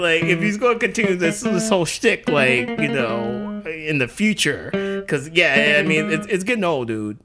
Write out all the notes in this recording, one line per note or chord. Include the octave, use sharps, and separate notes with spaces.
E3
G3
G#3
A3
B3
A3
A#3
B3
A#3
A3
A#3
A#3
G#3
G3
A3
G#3
G3
F#3
G#3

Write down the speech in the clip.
Like, if he's going to continue this this whole shtick, like you know, in the future, because yeah, I mean, it's, it's getting old, dude.